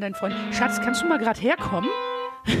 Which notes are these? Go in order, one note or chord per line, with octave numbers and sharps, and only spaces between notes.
E5
G#3 A#3
F5
G#2 C4
B4